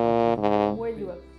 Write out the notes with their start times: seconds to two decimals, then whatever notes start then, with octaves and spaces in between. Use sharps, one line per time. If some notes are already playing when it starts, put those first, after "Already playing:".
Already playing: A#2
0.38 G#2